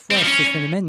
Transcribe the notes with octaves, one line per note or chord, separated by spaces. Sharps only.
C4
G3
F3
C#4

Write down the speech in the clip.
fois. Ce phénomène